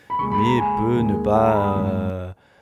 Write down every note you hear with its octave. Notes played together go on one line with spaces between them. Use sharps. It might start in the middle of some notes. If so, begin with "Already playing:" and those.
B5
D#2 C#3 G#3 C#6
B5
A#5
G#5
D#2 D#3 G#3
F#5
A#5
B5
D#6
G#1 G#2 F#3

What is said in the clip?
mais peut ne pas, euh,